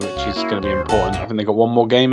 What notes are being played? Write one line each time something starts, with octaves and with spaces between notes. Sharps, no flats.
C#4 F#4
C#2 F5
A#3 E4
D#2 C5
F1 A#1 F4 F#4 A4 F#5
F2 E3 A#3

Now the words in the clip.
Which is going to be important. I think they got one more game.